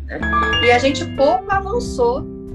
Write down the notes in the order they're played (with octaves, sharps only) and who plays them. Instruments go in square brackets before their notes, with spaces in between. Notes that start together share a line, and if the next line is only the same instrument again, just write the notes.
[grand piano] G#6
D6
G#6
F7
C7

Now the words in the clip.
Né? E a gente pouco avançou